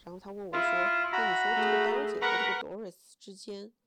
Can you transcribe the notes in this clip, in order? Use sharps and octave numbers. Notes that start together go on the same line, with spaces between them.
E4 F4
F#4 A#5 B5
A3 G#4
A#4 B4 F#5 A#5 C#6